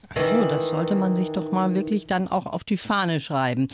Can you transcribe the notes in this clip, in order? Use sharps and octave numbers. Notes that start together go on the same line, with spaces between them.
D#3 E3